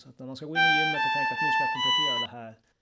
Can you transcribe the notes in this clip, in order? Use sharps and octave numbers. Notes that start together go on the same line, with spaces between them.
G5
A5
A5
B5